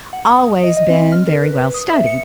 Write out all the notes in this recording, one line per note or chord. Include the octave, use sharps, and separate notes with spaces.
F#5
D#6
D#5
D#5
C4
F6
A#4
B4
D#6
E5
C#7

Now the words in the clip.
always been very well studied.